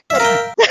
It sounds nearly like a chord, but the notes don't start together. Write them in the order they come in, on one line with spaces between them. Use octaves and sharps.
E5 F5 A#4 G5